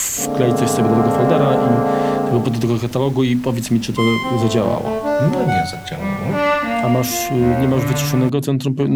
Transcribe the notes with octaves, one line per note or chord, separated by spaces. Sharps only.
D3 G#3 A#3 C4 D4
C6
C4
A3
A#2
A3
D4
F#3
F#5
G3
D4
A#3
F4
D#2
D3